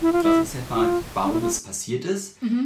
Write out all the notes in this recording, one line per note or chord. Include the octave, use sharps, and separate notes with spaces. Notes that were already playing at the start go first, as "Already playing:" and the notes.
E4
F4
E4
F4
D4
E4
F4